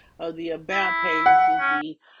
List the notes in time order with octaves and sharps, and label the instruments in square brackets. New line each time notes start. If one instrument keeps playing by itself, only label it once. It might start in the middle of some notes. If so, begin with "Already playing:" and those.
[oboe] E4
[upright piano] F#5
[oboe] C#4